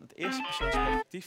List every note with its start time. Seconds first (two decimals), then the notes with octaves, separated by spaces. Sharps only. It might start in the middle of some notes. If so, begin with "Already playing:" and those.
0.25 C4
0.40 A5 C6
0.61 F1 A#4 E5
0.73 D#1 C4 G#4 F#5
0.87 A4